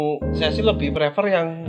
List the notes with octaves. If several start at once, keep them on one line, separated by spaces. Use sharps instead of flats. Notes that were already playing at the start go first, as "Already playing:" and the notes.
D#2 C#3 G#3 C5